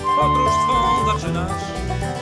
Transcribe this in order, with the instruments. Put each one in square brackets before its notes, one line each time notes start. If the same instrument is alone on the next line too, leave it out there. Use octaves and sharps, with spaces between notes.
[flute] C6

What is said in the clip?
podróż swą zaczynasz.